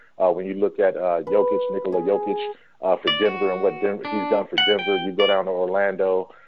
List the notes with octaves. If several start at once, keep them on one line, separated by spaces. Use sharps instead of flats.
B4
G#4
D5
F#4
D4
F#5
G5
D5